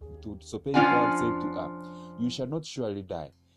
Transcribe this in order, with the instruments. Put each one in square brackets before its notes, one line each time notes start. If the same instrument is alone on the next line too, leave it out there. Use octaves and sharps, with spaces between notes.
[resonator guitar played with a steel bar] F3 C#4 D4 F4 F#5 G#5